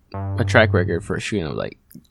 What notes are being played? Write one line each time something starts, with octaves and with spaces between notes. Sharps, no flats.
G2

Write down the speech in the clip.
a track record for shooting up like